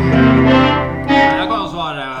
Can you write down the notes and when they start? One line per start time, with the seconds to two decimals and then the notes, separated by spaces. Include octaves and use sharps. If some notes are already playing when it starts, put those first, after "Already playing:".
Already playing: E2 C3 E3
0.13 A#3 C4
0.45 C4 D4
1.08 C#4 D#4